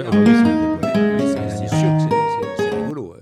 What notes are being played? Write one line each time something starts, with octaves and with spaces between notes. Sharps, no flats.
G#3
A#3
D#4
E5
G#3
C#4
G#2
D#3
A#4
C#5
G#4
D2